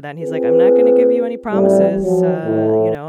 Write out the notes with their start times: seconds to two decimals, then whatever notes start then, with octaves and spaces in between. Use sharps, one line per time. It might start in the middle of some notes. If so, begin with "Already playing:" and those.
0.19 C4 F4 G#4 B4
1.50 F#2 A2 C3 G3
2.03 F3 F#3
2.43 A2